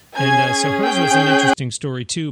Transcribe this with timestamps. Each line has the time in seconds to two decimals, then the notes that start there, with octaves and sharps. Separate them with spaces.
0.17 C#4 G#4 G#5 G#6
0.85 G5 G6